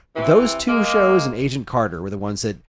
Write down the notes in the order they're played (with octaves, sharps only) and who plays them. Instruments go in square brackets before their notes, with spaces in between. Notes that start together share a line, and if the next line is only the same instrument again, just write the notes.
[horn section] C3 E3
G#3 A#3